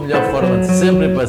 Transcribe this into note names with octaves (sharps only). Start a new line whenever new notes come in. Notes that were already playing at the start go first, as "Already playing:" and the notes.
E4 A4 B4 C5 F#5
F#3
F#3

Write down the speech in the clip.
melhor forma de sempre e para